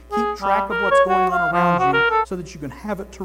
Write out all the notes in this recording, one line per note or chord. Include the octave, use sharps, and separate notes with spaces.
G#4
G3
A#4
C#5
F#4
F5
F3
F#4
A#4
A4